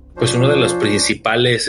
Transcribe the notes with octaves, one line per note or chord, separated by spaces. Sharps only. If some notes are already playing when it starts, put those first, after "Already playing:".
F3 C#4 D4 C5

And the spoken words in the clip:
pues una de las principales